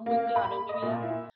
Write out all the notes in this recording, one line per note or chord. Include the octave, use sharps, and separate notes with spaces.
A#3
B5
D#5
A#2
E4